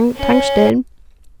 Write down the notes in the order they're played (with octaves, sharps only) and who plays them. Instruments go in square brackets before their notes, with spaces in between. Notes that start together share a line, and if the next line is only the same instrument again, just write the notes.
[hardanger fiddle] C#4